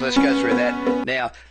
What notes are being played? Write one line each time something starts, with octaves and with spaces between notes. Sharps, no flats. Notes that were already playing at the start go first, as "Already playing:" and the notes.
Already playing: B3
C#4
B3
B3